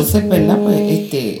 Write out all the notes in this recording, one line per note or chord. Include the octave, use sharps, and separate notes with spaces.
G#3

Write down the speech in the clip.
entonces, ¿verdad? Pues este.